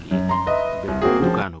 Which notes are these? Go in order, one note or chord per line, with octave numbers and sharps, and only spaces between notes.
F#2
A#5 C6
B4 D#5 E5
C2
A#3 C4 F#4 G#4
C#3 F3